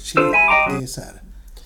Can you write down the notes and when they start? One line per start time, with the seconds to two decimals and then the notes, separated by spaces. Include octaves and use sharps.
0.17 D4 F4 A4 C5 E6
0.33 E5 G#5 B5
0.48 D#5 G5 A#5 C6 D6
0.66 F#3 C#4 G#4